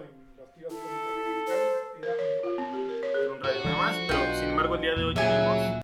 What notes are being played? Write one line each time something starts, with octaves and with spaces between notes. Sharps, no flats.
E4 A4
C5
A#4
C#5
F4
C4
G4
A#4
C#5
G#4
A2 F#4
D3 E3 G3 D4
F3
B1 B2 D4 F4 G5
E2 A#2
D2 A#2 C#3 F#3 E5 G#5